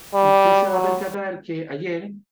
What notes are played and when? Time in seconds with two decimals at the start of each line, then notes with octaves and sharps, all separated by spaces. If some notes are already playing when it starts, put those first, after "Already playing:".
0.14 G3
0.72 F#3